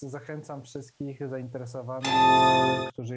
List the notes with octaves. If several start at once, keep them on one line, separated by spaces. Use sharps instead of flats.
F2 A2 C3 A5 D#6 A6